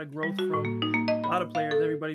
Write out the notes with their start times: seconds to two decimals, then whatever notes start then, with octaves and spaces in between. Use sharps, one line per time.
0.23 G3
0.39 F#4
0.54 A2
0.65 A#3
0.82 D#4
0.94 A#3
1.08 D#5
1.24 B5
1.55 F5
1.71 A4